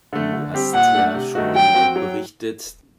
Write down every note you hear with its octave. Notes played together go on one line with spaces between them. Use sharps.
D3 A3
D3
G3 C4 G4
A#2 F#5
A3 D4
C3
D#3 A3 D#4 F#4
F#3 G5
C4 F#4
F#3